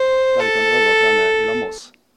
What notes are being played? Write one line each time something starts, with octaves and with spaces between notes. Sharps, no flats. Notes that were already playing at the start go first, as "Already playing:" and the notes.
Already playing: C5
A4